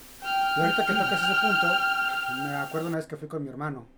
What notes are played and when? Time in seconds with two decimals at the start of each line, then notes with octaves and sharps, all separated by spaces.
0.22 G5 F6